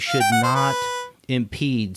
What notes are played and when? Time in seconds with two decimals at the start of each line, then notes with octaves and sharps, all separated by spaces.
0.08 F5
0.20 G5
0.32 F#5
0.44 C5
0.55 B4